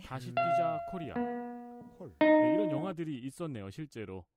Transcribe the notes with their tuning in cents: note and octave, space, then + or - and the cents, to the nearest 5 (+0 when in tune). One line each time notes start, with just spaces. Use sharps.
F5 -35
B3 -40
D#4 -15